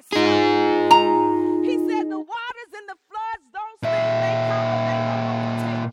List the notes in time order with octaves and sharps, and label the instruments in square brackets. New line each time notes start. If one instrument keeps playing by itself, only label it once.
[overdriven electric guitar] D#4 G#4 [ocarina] F4
[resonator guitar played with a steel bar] A#5
[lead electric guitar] A#2 E5